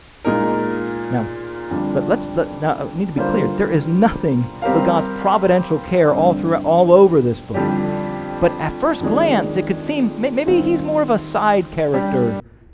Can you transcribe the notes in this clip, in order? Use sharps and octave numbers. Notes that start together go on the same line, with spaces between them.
A#2 G#3 D#4 A#4
F2 D3 G3 D4 F4
D3 G3 A#3 F4 C5
G3 C4 G4 A#4 F5
G2 D3 G3 C4
F2 D3 G3 D4 G4
F2 D#3 G#3 D4
D#3 G3 C4 F4
G3 D4 G4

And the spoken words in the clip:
Now, but let's let, now I need to be clear. There is nothing but God's providential care all through all over this book. But at first glance, it could seem maybe he's more of a side character